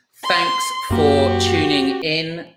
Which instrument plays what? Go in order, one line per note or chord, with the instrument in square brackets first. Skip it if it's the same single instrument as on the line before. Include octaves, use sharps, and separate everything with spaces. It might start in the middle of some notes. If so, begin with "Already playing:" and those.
[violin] C6
[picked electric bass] F#2 A#3 [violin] F#4 G4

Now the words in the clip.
thanks for tuning in.